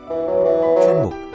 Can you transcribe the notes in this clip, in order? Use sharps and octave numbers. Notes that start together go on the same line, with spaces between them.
E3
F#3
E3
F#3
E3